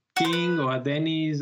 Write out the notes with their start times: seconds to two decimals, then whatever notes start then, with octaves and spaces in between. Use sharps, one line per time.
0.17 F#4
0.25 C5
0.33 B4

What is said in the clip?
King o a Dennis